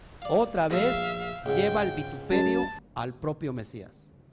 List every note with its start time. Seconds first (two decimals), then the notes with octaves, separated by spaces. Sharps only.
0.22 D5 F5
0.71 A#1 E5 F5
1.46 C#2 G#2 G5
2.31 F#2 A5